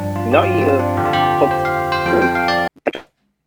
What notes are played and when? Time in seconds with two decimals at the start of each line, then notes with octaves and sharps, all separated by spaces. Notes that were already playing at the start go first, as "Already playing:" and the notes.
Already playing: G2 F3 D4
0.16 F4
0.32 G4
0.43 F4
0.61 C4
0.79 D4
0.97 F2 D3 F3 G4
1.06 F4
1.13 G4
1.51 C5
1.65 F5
1.92 C5
2.06 F2 F3 G5
2.22 G5
2.35 F5
2.48 D5